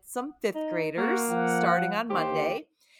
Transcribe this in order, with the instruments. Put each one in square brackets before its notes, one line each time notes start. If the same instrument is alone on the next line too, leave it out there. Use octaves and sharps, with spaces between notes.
[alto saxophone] D#4
[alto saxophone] A#3 [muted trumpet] F#4
[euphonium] F3 [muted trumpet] F#5
[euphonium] D#2 [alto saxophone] G4 [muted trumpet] C5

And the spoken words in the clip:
some fifth graders starting on Monday.